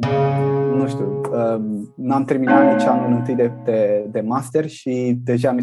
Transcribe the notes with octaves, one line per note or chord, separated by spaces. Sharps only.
C#3
A3 B3 D#4 C#5 F5 A5